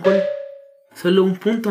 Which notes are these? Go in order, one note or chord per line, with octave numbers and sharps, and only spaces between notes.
C#5 D5